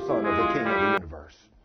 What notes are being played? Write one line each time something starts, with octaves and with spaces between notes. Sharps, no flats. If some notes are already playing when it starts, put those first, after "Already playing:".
Already playing: F4 G4
E4
G#3
F4
G3